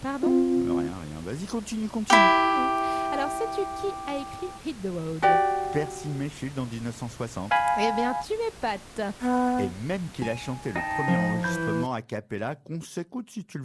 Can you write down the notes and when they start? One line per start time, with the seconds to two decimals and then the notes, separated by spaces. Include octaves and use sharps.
0.23 C4 F4
2.10 E4 G4
5.22 F#4 G4 D5
7.51 F5 G#5 B5
9.21 B3
10.22 G#5
10.76 D#4 G5 A5
11.08 F3
11.44 E3 B5 G6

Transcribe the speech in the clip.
Pardon? Euh, Rien, rien. Vas-y, continue, continue. Hmm. Alors, sais-tu qui a écrit Hit the Road? Percy Mayfield en 1960. Eh bien, tu m'épates. Et même qu'il a chanté le premier enregistrement a cappella qu'on s'écoute si tu le